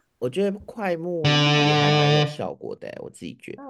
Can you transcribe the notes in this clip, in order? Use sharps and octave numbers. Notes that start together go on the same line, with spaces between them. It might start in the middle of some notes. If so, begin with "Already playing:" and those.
D3